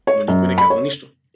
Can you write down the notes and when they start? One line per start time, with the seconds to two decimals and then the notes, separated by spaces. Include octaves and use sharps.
0.07 C#5
0.28 F#2
0.58 B5
0.70 C#5